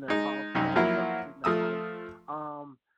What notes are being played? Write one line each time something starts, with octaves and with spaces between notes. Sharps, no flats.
G#3 D#4
C2 F#2 D#4
F3 F#3 A#3 E4
F3 A3 D#6 E6